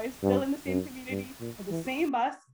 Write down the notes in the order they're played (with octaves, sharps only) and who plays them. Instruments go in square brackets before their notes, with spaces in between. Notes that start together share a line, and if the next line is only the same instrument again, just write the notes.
[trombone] G2
F#2
G2
A#2
E3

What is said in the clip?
I'm still in the same community with the same bus